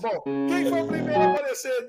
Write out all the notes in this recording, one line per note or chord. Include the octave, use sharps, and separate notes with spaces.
C#3
E1
F#3 G#5